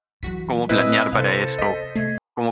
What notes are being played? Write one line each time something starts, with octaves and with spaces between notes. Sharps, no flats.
E3 F#3 F#4 B6
A#2 C4 D#4 E4 B4 D#5 G#5 E6
C3 A4 C5 F5 C6
B3 D#5 B6
C3 A3 G#6 C7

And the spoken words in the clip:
cómo planear para eso, cómo